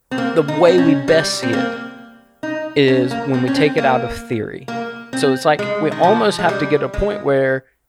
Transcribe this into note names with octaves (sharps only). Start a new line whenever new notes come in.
C4
A#3
D#4
C4
C#4
G3
C4
A#3
D#4
C#4
A#3
C4
C#4
C4
A#3
A#3
C4
G#3
D#3
F3
G#3
G3
G#3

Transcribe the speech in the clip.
the way we best see it is when we take it out of theory. So it's like we almost have to get a point where